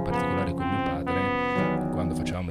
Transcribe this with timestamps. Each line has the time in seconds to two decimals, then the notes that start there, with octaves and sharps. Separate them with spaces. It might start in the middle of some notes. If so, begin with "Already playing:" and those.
Already playing: F#2 C#3 F3
0.11 B3
0.59 C4
1.07 B3
1.55 E2 C3 D#3 F#3